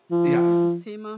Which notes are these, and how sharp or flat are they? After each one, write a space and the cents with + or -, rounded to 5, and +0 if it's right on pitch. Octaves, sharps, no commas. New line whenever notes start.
F3 -25